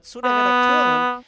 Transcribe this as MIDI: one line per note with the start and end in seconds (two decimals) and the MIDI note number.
0.24 1.15 59